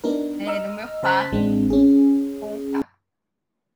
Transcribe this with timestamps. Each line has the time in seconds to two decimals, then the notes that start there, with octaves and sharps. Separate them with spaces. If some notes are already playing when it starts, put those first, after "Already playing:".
0.04 B3 D4 D#4 A#4
0.47 D#5 A#5 E6 F6
1.03 C#3 C5 A5 F#6 B6
1.32 A1 G#3 C4 D4
1.70 C#4 G#4